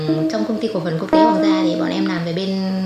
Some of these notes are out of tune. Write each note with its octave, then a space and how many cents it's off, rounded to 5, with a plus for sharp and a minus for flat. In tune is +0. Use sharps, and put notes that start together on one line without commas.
D#4 +40
D#4 +25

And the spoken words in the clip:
trong công ty cổ phần quốc tế Hoàng gia thì bọn em làm về bên